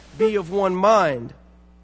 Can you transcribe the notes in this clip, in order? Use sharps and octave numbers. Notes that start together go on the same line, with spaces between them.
A4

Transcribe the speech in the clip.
Be of one mind.